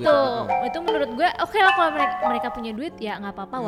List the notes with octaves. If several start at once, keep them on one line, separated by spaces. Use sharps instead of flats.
E5 B5 E6 G6
C5 F#5 G5 A#5 D7
A4 A5 G7
G5 C6 D6 A6 E7 F#7
F#5 C#6 A6 B6
D#5 G5 G#5 A#5 D#6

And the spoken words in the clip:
itu Heeh. itu menurut gue oke lah kalau mereka mereka punya duit ya nggak apa-apa Hmm.